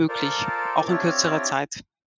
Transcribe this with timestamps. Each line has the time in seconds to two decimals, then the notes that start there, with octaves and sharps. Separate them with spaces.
0.08 F4 A4 A#4 C5 D5
0.87 C4 D4 E4 F4 G4 C#5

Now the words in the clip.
möglich, auch in kürzerer Zeit.